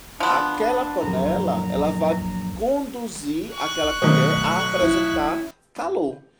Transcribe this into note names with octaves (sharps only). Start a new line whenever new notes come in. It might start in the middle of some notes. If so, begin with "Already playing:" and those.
F3 B3 D4
A#1 F#2 D3 A#5
C#6 F#6
B1 B2 D#3 A3 C5
C#4 E4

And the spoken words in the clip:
aquela panela ela vai conduzir aquela colher a apresentar calor.